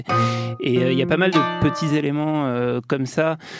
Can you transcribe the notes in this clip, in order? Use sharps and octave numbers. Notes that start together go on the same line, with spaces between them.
A#2 C5 F#5 D#6
F3
D4 D#4 D5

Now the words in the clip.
Mmh. Et euh, il y a pas mal de petits éléments euh, comme ça